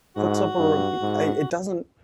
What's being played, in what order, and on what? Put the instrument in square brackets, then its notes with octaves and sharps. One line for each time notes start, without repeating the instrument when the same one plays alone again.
[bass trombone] G#2 [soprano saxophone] F#4
[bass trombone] G2
G#2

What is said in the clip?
puts up a? rev- I- It doesn't.